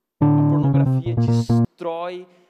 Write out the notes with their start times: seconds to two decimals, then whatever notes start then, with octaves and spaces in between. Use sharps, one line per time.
0.21 A2 D3 D4
0.64 C#3 C#4
0.74 C#3 C#4
0.86 C3 C4
1.06 A#2
1.17 A#2 A#3
1.28 A#2 A#3
1.49 A#2 A#3